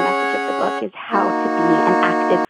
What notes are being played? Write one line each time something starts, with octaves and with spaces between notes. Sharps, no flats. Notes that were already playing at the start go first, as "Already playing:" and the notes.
Already playing: C#4 G#4 C#5 F#5
A#3 D#4 F#4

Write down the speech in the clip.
message of the book is how to be an active